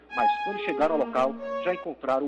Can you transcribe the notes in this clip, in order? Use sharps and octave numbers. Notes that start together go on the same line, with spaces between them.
G#5
G#4
A#3
C#5